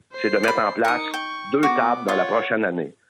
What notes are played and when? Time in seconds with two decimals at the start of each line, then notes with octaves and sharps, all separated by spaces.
0.13 C5 C7
0.43 D5 B5
0.85 D#4 A#4 D#6 C#7
1.14 G5 C#6
1.63 B3 F#4 D6
2.08 F4 C#5 F#5